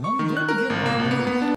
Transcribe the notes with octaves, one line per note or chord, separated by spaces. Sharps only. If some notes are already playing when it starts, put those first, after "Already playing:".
C#6
D#3
F#6
A#4
G#1
A#3
G#1
B3
B3
D4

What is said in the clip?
なんでどうやって玄米とか出てくるんですか？